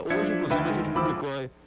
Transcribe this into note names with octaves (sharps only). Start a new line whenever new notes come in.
F3 D4 E5 G#6 C#7
D2 D#4 B4 E5 G5
D#3 G#3
D2 F3 B5 D6 E6